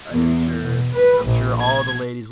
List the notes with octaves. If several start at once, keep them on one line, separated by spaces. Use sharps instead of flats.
E2
B2
B4
A#1
G#6